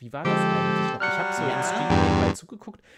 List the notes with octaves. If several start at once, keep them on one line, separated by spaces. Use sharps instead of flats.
D3 F3 G#3 C4 G4 A4
F#3 G3 F6 F#6 C#7
E2 G2 G5